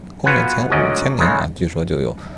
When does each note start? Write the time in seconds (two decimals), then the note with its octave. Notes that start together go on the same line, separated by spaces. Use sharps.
0.25 B3 F4 F#4 B4 F#5 G#5
0.70 D2 G#2 F#3 C#4 D5 D#5
1.17 C#3 G#3 D#4 A4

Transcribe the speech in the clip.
公元前五千年啊，据说就有